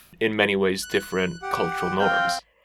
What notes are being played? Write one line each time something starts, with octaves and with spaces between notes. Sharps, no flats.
F#6
G4 F#5
C4 F5 G5